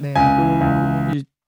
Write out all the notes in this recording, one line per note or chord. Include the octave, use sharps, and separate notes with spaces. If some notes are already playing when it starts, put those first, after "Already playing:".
C#2 G#5
E3
C#2
E3